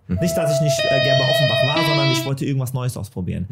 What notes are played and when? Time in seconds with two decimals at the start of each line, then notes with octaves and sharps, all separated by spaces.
0.17 E5
0.79 D#5
1.76 E4